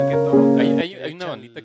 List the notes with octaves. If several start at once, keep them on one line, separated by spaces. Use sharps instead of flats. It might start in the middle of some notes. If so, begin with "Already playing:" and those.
Already playing: C#3 C#5
A#4
A#3 C#4 G#4